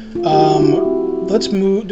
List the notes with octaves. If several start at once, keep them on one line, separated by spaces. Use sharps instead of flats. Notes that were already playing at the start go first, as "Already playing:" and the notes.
Already playing: A3
F4
G4
F#3 E4 F#4
E4 F#4
C4
C4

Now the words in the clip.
Um, let's move.